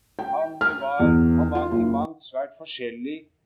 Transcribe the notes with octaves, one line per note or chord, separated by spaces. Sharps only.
G5
F6
E2
F4
F#1